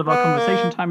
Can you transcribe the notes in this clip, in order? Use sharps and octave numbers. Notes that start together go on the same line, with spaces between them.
B3
A#3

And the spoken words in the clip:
of our conversation time